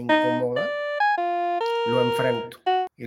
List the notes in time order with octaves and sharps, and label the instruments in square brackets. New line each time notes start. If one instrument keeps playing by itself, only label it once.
[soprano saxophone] D#4
D5
G#5
F4
A#4
F#4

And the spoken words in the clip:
incomoda, lo enfrento y